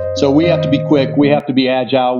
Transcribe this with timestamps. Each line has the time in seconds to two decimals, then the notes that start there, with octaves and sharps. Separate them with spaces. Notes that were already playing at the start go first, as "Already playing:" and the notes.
Already playing: F#2 C5 D#5
0.17 C#4
0.43 D#3 C5 D#5
0.70 A#2
0.97 A#2
1.23 A3